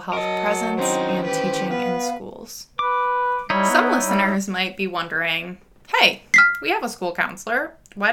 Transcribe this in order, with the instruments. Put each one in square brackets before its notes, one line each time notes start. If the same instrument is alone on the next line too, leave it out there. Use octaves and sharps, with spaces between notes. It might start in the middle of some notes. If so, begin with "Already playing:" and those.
[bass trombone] F#3 [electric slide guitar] A#4 A5 [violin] D#5
[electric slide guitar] D#3 C#4 E4 [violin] C4 D#4 [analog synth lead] C5
[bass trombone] E3 [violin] G4 B4
[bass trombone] B3 [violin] B4 [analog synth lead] F5
[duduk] B4 [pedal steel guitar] D6
[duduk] G3 [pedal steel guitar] D#4 E4 C#5
[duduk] B3
G3
[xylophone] F6 B6 C7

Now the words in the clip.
health presence and teaching in schools. Some listeners might be wondering hey, we have a school counselor. Why